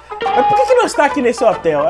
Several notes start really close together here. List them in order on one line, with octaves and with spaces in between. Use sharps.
A#4 G5 G#4 G#5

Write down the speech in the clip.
mas por que, que nós tá aqui nesse hotel?